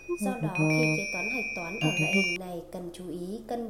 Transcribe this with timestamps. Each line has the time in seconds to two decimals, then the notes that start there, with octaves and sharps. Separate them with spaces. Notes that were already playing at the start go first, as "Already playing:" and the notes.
Already playing: D#7
0.08 F4
0.20 G#3
0.25 G3
0.40 D#3
0.55 D#3 D#7
0.70 D7
0.83 D#7
1.81 D#3 F7
1.97 D#3 D#7
2.13 G3 D7